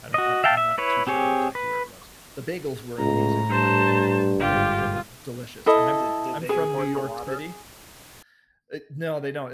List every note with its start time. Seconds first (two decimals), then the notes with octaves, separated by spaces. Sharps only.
0.14 F#4 D#5
0.44 E5 F5 G5 A5
0.57 E5
0.78 E4 B4 C#5
1.07 C4 G4 G#4 C#5
1.55 B4
2.99 C#2 A2 A#5
3.49 G2 C5 A5
4.40 G1 G#2 F4 G4
5.66 E4 A4 D#5
6.49 G#4